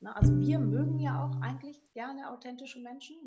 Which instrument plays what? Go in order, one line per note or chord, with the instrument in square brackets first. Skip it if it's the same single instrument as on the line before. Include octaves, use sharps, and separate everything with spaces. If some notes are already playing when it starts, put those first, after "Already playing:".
[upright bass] C3 D4